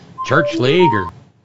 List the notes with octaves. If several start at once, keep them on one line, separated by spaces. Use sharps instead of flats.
C6
D5
E4
G#4
A#5
C6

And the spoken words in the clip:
church league or